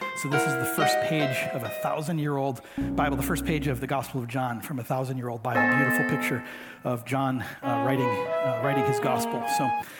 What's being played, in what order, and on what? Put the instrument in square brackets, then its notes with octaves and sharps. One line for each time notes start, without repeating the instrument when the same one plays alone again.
[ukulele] C5
E4 A#4 F#5
G4 D#5 F#5
C5 E5
D#5
[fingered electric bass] B1 C#4
[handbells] B3 E6 A#6 [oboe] A4 [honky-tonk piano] C5 D#5 G#5
[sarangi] C#4
B4
E5
G#4
A#3
G#5